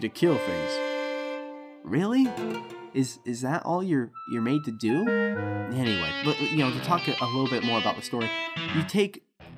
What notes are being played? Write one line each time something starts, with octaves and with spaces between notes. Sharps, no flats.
D4 C5
F2 B3
E3 A3 F4
G4 A#4
F4
E6
G#5
G#3 A#4
G#2 B4
C#4
A4
D#3
C2
G4
C6
G4
B3
E4
E3
F#2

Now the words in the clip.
to kill things. Really? Is is that all you're you're made to do? Anyway, you know, to talk a little bit more about the story, you take